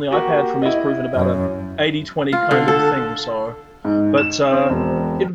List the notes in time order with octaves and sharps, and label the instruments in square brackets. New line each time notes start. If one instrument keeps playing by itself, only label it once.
[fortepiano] A#3 F#4 G4
E4 D#5
[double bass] F#2
[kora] F4
D3
A4
[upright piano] G#2
E7
C4
E1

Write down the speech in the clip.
the iPad for me has proven about a 80-20 kind of thing. So, but uh, it would